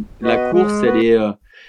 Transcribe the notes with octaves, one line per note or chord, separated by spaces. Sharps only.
B3 F#4 B4 D#5
G#3
B3 F#4 B4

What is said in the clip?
la course, elle est, euh,